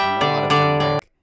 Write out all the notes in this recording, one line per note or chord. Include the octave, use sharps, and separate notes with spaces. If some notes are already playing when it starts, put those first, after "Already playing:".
Already playing: G3 E5 G5
D3 D5
D3 D5
A2 D5